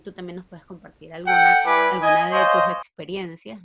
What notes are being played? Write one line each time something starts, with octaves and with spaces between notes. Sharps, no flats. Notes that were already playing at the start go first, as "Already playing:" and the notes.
A4 F#5 G5
G3 E4 B4 G#5 D6
D#5 G#5
C5 C#5 D#5 F5 G#5